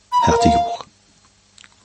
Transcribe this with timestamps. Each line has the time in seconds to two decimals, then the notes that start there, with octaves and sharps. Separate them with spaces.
0.12 B5
0.21 A#5
0.30 A#4
0.39 F5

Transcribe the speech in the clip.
her til jord.